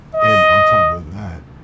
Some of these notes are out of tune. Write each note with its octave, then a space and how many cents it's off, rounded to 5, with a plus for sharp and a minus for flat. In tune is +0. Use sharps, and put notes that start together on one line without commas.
D#5 +5